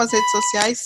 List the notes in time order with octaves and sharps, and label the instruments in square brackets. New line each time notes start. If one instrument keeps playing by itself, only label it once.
[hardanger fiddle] B5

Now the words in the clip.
as redes sociais